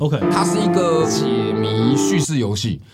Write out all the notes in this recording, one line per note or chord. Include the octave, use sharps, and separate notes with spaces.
G2 D3 F3 E4
F4
F4
A4
A2 E3 G4
G4
A4
A4
A4
G2 E3 G4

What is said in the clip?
OK，它是一个解谜叙事游戏。